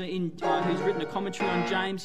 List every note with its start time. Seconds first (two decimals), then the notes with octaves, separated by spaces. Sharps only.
0.41 F4 G4 G#4 C#5 A#5
0.58 D3 F#3
0.80 A#4 F#5
1.40 F#1 A#2 A#4 G#5 C7 D#7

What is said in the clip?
in, uh, who's written a commentary on James.